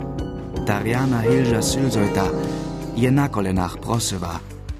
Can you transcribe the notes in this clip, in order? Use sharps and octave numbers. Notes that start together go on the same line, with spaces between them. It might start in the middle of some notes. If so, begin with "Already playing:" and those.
Already playing: F2 C#3 F#3 B3
F2 C#3 F#3 B3
F2 C#3 F#3 B3
F2 C#3 F#3 B3
C#3 E3 G3 C4 D#4 A#4
C#3 E3 G3 C4 D#4
C#3 E3 G3 C4 D#4 A#4
C#3 E3 G3 C4 D#4